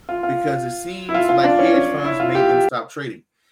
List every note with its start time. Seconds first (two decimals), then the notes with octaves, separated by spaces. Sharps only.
0.09 F4
0.23 F4
1.09 E4
1.14 F4
1.29 F4
1.44 D4
1.59 C#4
1.74 C#4
2.04 E4
2.20 F4
2.35 G4
2.50 G4